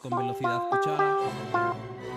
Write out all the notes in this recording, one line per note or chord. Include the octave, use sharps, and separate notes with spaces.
F4
G4
F4
G4
G4
F4